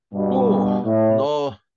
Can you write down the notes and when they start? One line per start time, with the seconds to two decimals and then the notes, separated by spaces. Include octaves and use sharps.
0.13 G2 B2
0.85 A2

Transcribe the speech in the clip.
Uh, no,